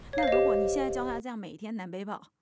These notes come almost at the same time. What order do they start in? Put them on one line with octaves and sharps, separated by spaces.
C#5 F5 C5 D#5 G4